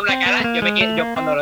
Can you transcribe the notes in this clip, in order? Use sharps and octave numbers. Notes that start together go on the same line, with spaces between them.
C4
B3
A3
A#3
G#3
A3
A#3
C4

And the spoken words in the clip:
una cara. Yo, me yo cuando lo